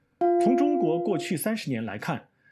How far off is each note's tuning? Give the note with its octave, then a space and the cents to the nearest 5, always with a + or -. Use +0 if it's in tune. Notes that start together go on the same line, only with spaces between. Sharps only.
F4 +0 F5 -15